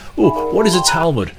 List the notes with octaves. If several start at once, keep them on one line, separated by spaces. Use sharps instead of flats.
D#4 E5 F#5 G#5 B5
G#4 A#4 D5 F5 B5
G4 A4 E5 F5 A5 B5
A4 G5 C6 G7
G#5 A#5 B5 F#6 D#7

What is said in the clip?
Oh, what is a Talmud?